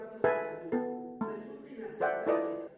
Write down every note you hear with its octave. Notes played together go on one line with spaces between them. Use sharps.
G#4 A4 B4 E5 G#5 A5
B3 A4
A3
A4 C5 D5 E5 F#5 G5
E4 F4 A4 B4 D5 D#5